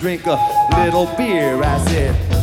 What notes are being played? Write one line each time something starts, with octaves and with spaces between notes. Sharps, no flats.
G#5
E4
C6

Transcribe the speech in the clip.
drink a little beer. I said,